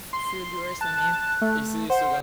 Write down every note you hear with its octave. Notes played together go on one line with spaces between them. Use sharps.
C6
A5 F#6
A3
C5 F#5